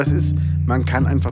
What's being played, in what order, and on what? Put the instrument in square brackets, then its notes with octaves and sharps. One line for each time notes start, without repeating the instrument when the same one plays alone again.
[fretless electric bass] F2 D3 D4
F2 D3 E3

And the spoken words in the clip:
es ist, man kann einfach